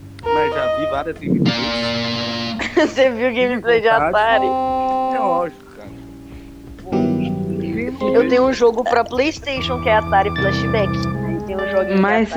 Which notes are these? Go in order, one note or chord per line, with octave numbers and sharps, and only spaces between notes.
A#4
D#5
A#3 D5
C4
G2 D#3 F#3 B3 E4 G4
G#3 C4 C6
E2 D6
C2 A6
G#3
D5